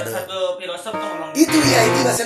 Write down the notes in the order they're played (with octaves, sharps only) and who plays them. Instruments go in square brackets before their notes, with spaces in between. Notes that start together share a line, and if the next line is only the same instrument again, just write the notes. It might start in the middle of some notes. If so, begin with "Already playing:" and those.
[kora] D#4 A#4 C#5
[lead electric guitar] C3 D#4
[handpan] B2 F4 F#4 [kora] E3 A#4 D#5
[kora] F3 A#4 D5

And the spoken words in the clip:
ada satu filosof tuh ngomong itu ya itu saya